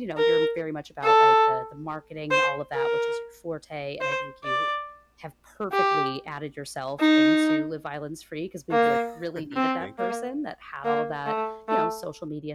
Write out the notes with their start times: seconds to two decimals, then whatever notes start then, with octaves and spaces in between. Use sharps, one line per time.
0.17 A#4
1.03 A4
2.31 C5
2.73 A#4
4.01 C5
4.44 D5
5.72 G4
7.00 D#4
8.71 A#3
9.56 C4
9.98 A#3
10.84 A#3
11.26 A3
11.69 A3